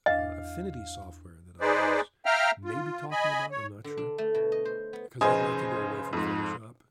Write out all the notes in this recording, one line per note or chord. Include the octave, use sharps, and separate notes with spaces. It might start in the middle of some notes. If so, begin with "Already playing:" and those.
E2 D4 D#5 F5
D#4 G#4 B4 C5 D5
E5 F5 G5 A#5 F6
F4
D#5 G#5 B5
C#5
D3
D4
A3
B2
D#5
C5
B3
F1 C#3 C5 D#5 G#5
F2 G#2